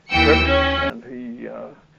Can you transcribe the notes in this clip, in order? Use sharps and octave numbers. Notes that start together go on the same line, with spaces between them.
D#2 E3 G5 E6 C#7
C#4